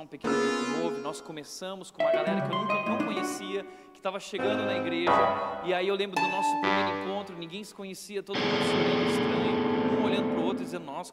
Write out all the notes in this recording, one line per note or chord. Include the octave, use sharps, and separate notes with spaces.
A#3 B3 C#4 F4 G#4 E6
E5
F#4
G3
C#3
C6
D#5
A2
D4
F#4
G#2 B2 C4
C#2 G2 C#3 B4 E5
D4 A5
G2 B6
A3 B3 C4 D4 E4 G#4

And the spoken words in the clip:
um pequeno grupo novo. Nós começamos com uma galera que eu nunca não conhecia, que estava chegando na igreja. E aí eu lembro do nosso primeiro encontro, ninguém se conhecia, todo mundo se olhando estranho, um olhando para o outro e dizendo: Nossa,